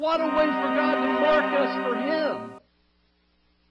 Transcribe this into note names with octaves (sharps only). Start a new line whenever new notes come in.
G3 C4 D#5 F#5 A#5